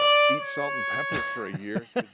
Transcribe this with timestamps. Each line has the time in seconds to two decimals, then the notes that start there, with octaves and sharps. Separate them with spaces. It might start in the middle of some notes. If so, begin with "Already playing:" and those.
Already playing: D5
0.40 C#5